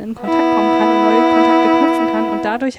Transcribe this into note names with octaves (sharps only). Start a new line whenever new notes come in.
B3 E4